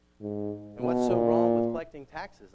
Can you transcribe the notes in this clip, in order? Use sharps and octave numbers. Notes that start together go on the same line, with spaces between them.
G#2
B2
A#2